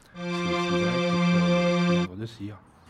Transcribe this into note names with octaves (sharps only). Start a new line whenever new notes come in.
F3 C5 D6